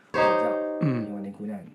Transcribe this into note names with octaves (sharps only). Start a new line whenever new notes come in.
D#4 G4 C5 C#5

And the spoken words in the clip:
吼叫。嗯因为那姑娘